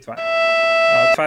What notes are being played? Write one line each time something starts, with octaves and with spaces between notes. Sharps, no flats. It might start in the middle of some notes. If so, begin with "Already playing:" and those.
E5